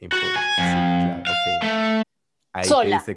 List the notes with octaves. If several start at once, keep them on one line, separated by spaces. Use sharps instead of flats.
F#4
G#5
F2
F5
A3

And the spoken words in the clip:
sí, claro, ok. sola.